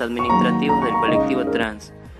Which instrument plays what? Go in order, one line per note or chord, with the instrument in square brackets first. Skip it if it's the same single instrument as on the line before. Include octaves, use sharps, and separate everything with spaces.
[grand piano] C#6
D#3 F#3 A#3 A#5
A#5
C#6
A#5
C#3 G#3 D#4 D#5
A#4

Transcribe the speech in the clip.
administrativos del colectivo trans.